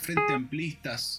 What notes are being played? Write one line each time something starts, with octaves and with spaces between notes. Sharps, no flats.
G#4